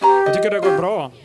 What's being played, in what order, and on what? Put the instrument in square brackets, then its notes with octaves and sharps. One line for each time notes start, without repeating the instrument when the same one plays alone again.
[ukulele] C#4 B4 A#5 [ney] G4
[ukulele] D#5
[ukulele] C#4 F4 [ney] G4